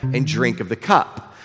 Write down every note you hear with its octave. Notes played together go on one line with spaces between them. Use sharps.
C3
D3
D#3
F3